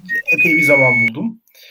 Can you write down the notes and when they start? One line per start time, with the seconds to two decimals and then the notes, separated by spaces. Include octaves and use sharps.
0.10 A#6
0.28 D#7
0.38 D#7
0.47 C#7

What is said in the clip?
epey bir zaman buldum.